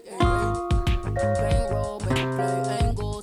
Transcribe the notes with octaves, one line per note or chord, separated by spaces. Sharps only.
F4 C#6 D#6
C#5 F5 A#6
C3 B5 G6
G#4 F5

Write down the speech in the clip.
Yeah, yeah. Bankroll, make a play, angle.